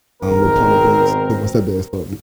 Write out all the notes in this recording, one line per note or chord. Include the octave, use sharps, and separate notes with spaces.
G#1 G#2 B2 C4 A#4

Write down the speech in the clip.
um, little plumbing things. Because my stepdad taught me.